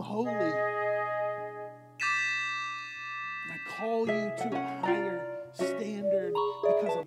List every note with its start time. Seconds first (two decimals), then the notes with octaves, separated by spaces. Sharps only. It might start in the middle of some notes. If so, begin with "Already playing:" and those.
0.23 G#4 D#5
2.00 D6 G6 A6 B6 D#7 E7
4.07 G#4 E5
4.38 A4 F#5
4.52 C#4 F#5
4.83 F4 D5 A#5
5.59 C#4 F#4 E5
6.02 D5
6.21 G#4
6.35 A#5 B5 C#6
6.63 G#4 D5 E5
6.86 B4 E5 A5